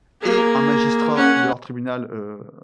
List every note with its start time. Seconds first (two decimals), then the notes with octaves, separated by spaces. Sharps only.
0.21 A#3 G#4
1.16 C#4 F#5